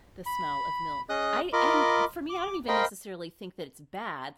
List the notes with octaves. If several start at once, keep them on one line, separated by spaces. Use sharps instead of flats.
B5
C#4 G#4 D#5 D#6 F#6
F4 A#4 D#5 B5 D6
D6
A#4 C5 D#5 F5 G5 B5